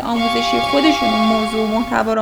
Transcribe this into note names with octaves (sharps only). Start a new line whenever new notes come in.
G4 F5 G#5 C#6